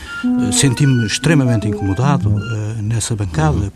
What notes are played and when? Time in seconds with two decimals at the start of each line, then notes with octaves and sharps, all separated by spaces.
0.05 F6
0.23 B3
0.56 A#4
0.77 F#6
1.22 C3
1.45 E5
1.61 G#3
1.78 G5
2.03 F3
2.22 G#2
2.37 F6